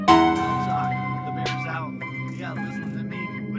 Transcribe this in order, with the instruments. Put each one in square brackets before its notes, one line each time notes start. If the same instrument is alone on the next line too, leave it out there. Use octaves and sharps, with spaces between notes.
[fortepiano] E2 E4 A#5 [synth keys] F#5 C6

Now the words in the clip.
Real talk. The bear's out. You gotta listen to me,